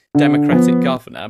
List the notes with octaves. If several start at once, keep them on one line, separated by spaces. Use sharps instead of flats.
D3
F3 B3